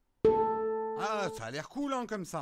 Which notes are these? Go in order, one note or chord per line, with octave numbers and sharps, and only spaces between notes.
A4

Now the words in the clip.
Ah, ça a l'air cool hein, comme ça.